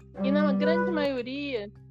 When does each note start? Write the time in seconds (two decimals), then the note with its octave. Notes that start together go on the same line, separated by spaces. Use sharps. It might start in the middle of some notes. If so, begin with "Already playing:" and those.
0.17 G3
0.59 B4